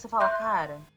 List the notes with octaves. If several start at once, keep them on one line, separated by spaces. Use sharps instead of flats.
E5 C6 F#6 G6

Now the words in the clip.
você fala, cara,